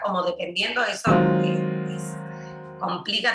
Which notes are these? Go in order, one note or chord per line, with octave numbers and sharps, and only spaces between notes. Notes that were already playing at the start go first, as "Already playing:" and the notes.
D#3 F#3 G#3 C4 F4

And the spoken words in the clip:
como dependiendo de eso. Eh, complica